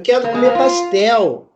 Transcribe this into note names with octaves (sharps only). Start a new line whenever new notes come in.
A#3
G#3
A#3
F4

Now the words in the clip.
quero comer pastel.